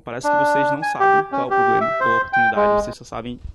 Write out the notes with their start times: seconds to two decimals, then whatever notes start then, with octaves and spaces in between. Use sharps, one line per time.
0.24 D4
0.82 G#5
1.00 G4
1.32 C#4
1.50 G4
1.81 E5
2.00 C5
2.33 G5
2.56 G#3